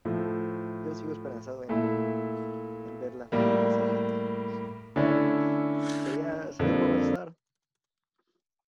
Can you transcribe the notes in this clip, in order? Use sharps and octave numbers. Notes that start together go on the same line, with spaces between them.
A2 F3 A3
A#2 A3 E4
A2 G3 A#3
D3 A3 C#4 E4
F2 D3 G3 A#3